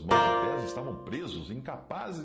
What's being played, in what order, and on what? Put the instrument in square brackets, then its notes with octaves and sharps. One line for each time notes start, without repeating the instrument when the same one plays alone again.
[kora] F4 A#4 C5 D5